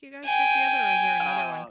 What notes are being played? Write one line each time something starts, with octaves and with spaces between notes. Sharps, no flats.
G5 G#5